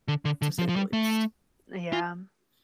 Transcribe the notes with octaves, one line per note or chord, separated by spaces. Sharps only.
D3
D3
D3
F3
F3
G3
A3
F4